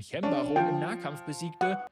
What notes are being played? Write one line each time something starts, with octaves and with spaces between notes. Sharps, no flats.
C#4 D4
F3 G5
F#5